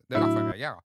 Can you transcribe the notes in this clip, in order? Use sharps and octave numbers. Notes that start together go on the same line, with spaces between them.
A2 F#3 A3 D4 E4 F#4